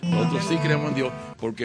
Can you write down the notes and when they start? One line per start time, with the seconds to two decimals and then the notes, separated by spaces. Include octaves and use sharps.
0.03 F3
0.12 E3 B3
0.47 A3
0.57 D3